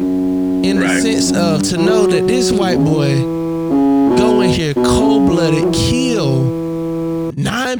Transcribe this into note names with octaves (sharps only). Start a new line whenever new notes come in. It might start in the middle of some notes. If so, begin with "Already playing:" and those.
Already playing: F#2
F#2
G2
E3
F#3
F#3
A2
B2
C#3
D3
E3
C#3
A2
B2
B2
C#3
E3
F#3
E3